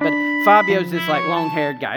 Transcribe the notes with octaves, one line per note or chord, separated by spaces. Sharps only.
D4 B5
F3
E4
C#5
A5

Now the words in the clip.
But Fabio's this like long haired guy.